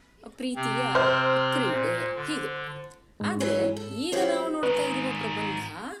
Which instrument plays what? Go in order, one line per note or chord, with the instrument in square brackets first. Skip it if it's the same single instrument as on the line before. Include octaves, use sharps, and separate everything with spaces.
[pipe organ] C3 C4
[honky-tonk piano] C5 F6
[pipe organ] A#2
D3
[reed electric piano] G#2 G#3
[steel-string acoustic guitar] E3 F#3 C#4
A4
[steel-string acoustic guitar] F#3 C4 E4 [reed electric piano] C#4 F4 G4
[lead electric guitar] G#2 D#3 [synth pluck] B4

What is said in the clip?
ಪ್ರೀತಿಯ ಕ್ರೀಡೆ ಹೀಗೆ. ಆದರೆ ಈಗ ನಾವು ನೋಡ್ತಾ ಇರುವ ಪ್ರಬಂಧ